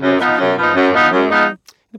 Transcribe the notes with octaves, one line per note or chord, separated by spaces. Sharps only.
F#2
F3 B3 D#4
F#2
F3 B3 D#4
F#2
F3 B3 D#4
F#2
F3 B3 D#4